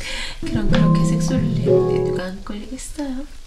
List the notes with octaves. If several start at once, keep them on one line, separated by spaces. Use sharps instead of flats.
D4 E4
D#3 E3 G3 A#3 C5
E3
B2 D#3 G3 G#3
F#4 G#4 B4 C#5